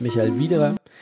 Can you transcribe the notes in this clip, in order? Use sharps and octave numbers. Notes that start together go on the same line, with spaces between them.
F4
C4
F4
G#3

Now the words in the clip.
Michael Wiederer,